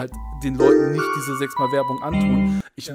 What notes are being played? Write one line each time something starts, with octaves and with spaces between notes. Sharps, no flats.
A1
D#4 F4 G4 A4 A#4
C#6 D6 F6 F#6 C#7
B5
D2 C3 D#3 G3 C7